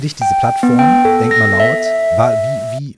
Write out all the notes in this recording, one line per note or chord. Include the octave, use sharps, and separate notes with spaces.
G5
B3
G5
A4
A#6
E5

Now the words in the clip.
dich diese Plattform? Denk mal laut. War, wie, wie,